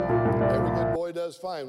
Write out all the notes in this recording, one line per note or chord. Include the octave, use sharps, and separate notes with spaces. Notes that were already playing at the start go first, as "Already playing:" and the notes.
Already playing: C2 F3 D5
A#2
C2
C2 D5
F3